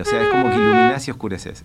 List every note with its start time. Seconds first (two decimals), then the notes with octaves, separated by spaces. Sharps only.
0.06 G#4
0.19 G#4
0.32 F#4
0.44 F#4
0.57 G#4
0.73 F#4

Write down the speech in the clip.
O sea, es como que iluminas y oscureces.